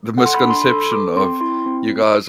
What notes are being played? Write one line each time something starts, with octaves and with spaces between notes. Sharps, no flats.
A4 F#5
C6
B5
D4
C6
B5
A4 C6
A4 D6
C4 C6
E4 C6
C4